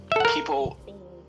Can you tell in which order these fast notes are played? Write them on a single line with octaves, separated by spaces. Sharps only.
E5 A4 F#5 A#4